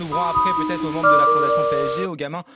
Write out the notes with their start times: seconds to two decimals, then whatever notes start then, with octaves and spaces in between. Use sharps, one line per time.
0.12 F#4 B5 D#6
0.34 D#4 B5 D#6
0.57 D#4
0.80 D#4
1.03 D5 D6 F6
1.27 A#4
1.49 D5
1.72 D5